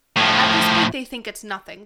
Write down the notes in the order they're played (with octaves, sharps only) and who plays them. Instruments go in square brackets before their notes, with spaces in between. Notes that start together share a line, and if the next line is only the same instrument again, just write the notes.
[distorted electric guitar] A2 F3